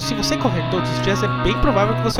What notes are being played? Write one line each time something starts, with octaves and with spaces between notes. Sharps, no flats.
C#3 D#4
D#4
B2 E4
E3
D#3 E4
C#3
B2 D#4
C#4
D#4
C#4
D#4
D#4
E4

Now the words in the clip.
se você correr todos os dias, é bem provável que você